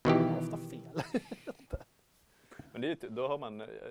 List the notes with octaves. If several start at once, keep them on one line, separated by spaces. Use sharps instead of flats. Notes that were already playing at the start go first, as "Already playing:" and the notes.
B2 D#3 E3 G4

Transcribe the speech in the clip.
De har ofta fel. Men det är, då har man, eh,